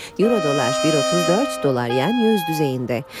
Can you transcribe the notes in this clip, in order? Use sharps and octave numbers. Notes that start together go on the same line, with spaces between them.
C4 D#5
G#5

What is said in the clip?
Euro dolar 1.34, dolar yen 100 düzeyinde.